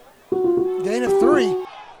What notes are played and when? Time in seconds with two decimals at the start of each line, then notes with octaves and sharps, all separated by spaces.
0.32 F#4
0.44 F4
0.57 F#4
1.07 G4
1.21 F4
1.32 F#4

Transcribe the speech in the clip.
Gain of three.